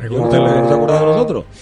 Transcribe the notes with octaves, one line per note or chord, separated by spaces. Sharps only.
A#2
D#3